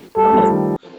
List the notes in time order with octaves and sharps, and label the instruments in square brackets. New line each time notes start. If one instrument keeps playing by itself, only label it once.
[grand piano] G3 [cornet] A4
[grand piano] A3
G3
F3
D#3